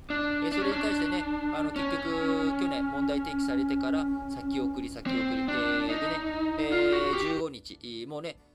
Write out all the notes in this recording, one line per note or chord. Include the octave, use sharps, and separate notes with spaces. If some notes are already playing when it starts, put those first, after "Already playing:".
D4
D4
C#4
D4
C#4
C4
D4
D#4
F4
F#4
G4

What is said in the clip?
えー、それに対してね、あの、結局、去年問題提起されてから先送り先送り、えー、でね、えー、15日、もうね、